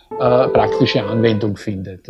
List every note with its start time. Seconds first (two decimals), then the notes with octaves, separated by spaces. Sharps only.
0.11 A4
0.26 B4
0.41 G4
0.57 A4
0.73 C5
1.03 B4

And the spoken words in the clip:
äh, praktische Anwendung findet.